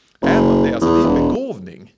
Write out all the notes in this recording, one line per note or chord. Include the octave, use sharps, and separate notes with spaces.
F#1
E2
E1